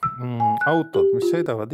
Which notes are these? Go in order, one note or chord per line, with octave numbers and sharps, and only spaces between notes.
E6
G#5
F#6
G4
F4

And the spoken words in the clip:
mm, autod, mis sõidavad